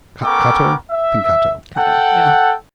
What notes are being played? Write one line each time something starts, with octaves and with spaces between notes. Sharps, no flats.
B3 C#4 A4 A#4 G5 D6
E5
A4 F#5 G5